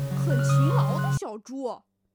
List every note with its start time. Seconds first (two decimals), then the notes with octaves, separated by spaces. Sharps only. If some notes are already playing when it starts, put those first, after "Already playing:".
Already playing: C#3
0.10 F#3
0.30 C#3 F#6
0.39 F6
0.49 C#3 D#6
0.59 C#6
0.69 C#3 C6
0.88 F#3
0.98 F#6